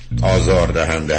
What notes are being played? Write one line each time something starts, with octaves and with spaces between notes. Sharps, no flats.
A#1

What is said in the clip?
آزار دهنده